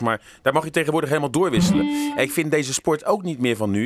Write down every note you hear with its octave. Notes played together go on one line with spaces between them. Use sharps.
F3
F#3
G3
D4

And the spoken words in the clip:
Maar daar mag je tegenwoordig helemaal doorwisselen. En ik vind deze sport ook niet meer van nu.